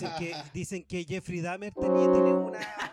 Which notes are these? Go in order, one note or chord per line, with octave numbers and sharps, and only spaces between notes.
F#3 C#4 D#4 F#4 C5